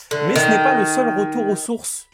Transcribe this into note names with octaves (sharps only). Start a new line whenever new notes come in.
D3
D#3